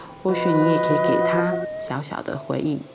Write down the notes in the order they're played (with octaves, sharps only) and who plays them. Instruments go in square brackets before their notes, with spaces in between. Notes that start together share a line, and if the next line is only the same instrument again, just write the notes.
[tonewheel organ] F3 F#4 [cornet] B4 [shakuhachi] D#5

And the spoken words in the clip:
或许你也可以给他。小小的回应，